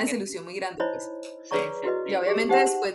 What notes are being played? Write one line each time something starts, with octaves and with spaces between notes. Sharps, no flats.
D#4 E4 C5 C#5 D#5 B5
G#4 B4 C#5 D5 A#5 C#6
E4 F#4 B4 D#5
G4 G#4
D#4 G4 C5 F#5